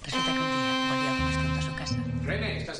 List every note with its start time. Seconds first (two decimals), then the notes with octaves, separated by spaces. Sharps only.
0.12 C4
1.19 D#2
1.91 D#2 A#2 B3